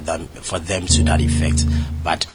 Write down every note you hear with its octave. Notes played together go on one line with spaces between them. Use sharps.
D#2 C3 A#3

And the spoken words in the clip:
them for them to that effect. But